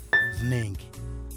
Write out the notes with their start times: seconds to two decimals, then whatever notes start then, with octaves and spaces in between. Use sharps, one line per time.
0.13 A6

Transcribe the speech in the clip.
Ziningi